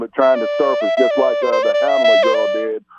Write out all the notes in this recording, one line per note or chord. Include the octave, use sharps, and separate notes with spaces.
E5
D5
E5
E5
D5
C5
C5
D5
D5
E5
E5
C5
D5